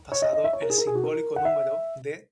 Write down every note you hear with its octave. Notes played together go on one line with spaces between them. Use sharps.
C#5
D#5
D#5
E5
C#5
A#4
G#4
A#4
G#4
F#4
A#4
F#5
E5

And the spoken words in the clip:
pasado el simbólico número de